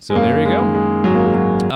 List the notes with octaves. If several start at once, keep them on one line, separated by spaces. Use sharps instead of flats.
G#3
F#2 A#3
G#3
D#3
G#3
G#1 F#3
A#3
G#3
F#3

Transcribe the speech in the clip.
So there you go.